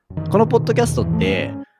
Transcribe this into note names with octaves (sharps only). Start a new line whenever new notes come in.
F#2
D#3
B2
B2
B2
E2
G#2 E3
A3
G#2
C#4
G#2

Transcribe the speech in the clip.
このポッドキャストって、